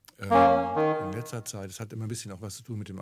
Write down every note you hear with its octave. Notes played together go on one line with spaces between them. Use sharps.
A#3 C#4
D#3